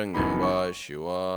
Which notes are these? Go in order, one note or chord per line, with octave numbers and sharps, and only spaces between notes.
F#1 F#2 E3 B3 D#4 B5
C#6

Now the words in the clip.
ngīmbā shīwā